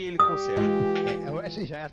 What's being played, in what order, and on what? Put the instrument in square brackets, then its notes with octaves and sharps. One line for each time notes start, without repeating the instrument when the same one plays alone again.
[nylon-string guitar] G3 [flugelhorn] G4 [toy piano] D#6
[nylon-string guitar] E3 G#3 F4